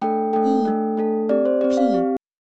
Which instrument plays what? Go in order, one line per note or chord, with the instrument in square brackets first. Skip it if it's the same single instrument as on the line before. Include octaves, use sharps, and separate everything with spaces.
[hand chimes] A3 D4 A4 G5
A3 D4 A4 G5
A3 D4 A4
A3 D4 A4
C4 G4 D5
C5
C4 G4 D5
F5
C4 G4